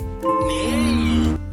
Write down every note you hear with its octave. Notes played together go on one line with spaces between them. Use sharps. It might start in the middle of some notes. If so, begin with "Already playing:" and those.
D#4 E4 C5 C6
D#2 A#3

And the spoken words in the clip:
Nee,